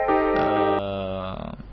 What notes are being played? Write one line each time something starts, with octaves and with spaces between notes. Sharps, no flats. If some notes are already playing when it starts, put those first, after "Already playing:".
Already playing: A4 C5 D#5 G5
D#4 G4
D#4 G4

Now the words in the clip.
uh,